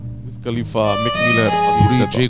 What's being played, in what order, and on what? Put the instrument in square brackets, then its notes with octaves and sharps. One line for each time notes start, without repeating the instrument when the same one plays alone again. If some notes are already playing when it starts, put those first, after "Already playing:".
Already playing: [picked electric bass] C2 A#2 G3 D4
G#1 G#2 D#3 G3
[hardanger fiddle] D5
[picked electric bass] G2 F3 G#3 [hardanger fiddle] D#5
[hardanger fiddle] G#4
[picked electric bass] F2 C3 G3